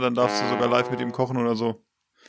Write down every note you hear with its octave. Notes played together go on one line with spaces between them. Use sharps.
G#2
B2